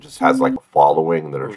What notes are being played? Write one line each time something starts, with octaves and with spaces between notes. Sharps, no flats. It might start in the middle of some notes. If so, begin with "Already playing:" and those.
C4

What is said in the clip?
just has like a following that are Mhm.